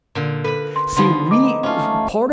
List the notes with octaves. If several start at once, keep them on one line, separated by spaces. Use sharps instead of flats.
A#2 D3
A4 B4 B5
C6
D3 F3 B3 D#4 C6
D#4 D6
F3 A3 C#4 F4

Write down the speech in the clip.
See, we, part